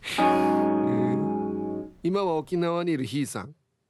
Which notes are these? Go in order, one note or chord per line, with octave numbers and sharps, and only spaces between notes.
G#2 F#3 G#3 C#4 D#4 G#4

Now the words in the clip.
えー、今は沖縄にいるひーさん。